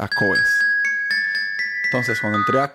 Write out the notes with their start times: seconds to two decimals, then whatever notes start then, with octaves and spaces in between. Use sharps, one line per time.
0.12 G#6
0.35 G#6
0.60 G#6
0.85 C#7
1.11 A6
1.35 A6
1.59 B6
1.84 B6
2.09 F#6
2.34 D#6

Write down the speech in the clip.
a Coes. Entonces, cuando entré a